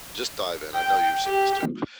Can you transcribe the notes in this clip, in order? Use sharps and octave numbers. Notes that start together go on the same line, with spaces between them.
G5
G4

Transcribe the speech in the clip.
just dive in. I know you've seen this too.